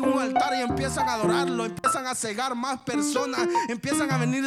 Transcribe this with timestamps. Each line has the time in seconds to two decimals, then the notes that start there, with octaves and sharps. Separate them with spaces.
0.03 C4
0.36 F#5
0.70 D#2
0.99 A5
1.23 F3
1.86 E6
2.94 D4
3.16 B4
3.38 F4
3.55 A#5
3.92 D#4
4.10 D#3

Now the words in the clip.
un altar y empiezan a adorarlo, empiezan a cegar más personas, empiezan a venir